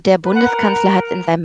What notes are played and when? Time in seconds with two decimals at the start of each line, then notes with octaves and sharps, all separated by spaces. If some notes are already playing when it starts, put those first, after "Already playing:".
0.25 B4
0.35 F#5
0.46 A#4